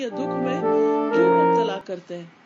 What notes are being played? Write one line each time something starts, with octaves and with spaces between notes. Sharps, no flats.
A#2 F3 A#3 D4 G4
A3 D4 A4
F3 C#4 E4 A#4